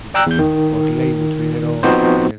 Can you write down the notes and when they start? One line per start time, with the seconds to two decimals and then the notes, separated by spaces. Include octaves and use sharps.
0.14 D5 G5 A#5 E6 F#6
0.27 E2 G6
0.39 D#3
1.83 F3 B3 C4 D#4 F#4 C5